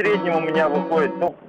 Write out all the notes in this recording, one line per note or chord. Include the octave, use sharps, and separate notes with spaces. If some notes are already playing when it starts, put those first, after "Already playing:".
E3
F#3 C#4 E4 B4
E3
F#3
F#3
F#3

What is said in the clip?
среднем у меня выходит, ну,